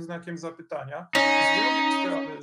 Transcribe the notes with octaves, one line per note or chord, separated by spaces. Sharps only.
C#4 D#4